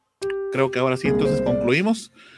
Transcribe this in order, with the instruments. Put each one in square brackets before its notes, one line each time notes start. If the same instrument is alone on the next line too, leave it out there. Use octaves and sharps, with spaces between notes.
[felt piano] G4
C2 A#2 G#3 G#4
C5
D5